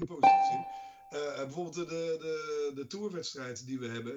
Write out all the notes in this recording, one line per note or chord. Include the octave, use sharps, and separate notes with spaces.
G5 A5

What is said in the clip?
In positieve zin. Uh, bijvoorbeeld de, de, de tourwedstrijd die we hebben.